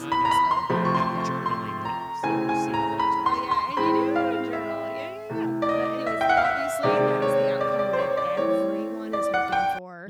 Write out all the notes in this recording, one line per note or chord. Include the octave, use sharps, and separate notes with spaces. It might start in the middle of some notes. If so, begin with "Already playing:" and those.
Already playing: C3 E3 B3
B5
A#5
B5
C6
C3 F3 A3 C4 B5
C#6
C6
C#6
C6
A#5
C#3 E3 A3 C4 G#5
G#5
A#5
B5
C6
C6
A2 E3 G#3 C4 B5
F5
E5
C3 E3 A3
D5
D#5
E5
G5
F#5
F5
E5
C3 D#3 G#3 C4 D5
C#5
D5
D5
C5
C#5
D5
E3 A3 C4 C#5
D5
F#5
G5